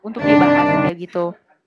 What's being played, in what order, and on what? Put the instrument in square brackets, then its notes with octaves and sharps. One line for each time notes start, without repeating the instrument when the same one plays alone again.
[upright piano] C3 D#3 G3 [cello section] D4
[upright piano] C3 D#3 G3